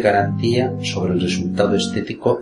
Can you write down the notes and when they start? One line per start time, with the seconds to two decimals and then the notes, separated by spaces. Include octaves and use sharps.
0.19 G#2 D#3 G3 C4
0.68 B3
1.17 F#2 C#3 F#3 A3 C#4
1.66 A#3